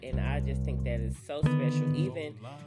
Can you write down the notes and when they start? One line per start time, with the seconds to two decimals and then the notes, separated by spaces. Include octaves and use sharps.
0.13 C2
1.43 D3 D#3 A3 B3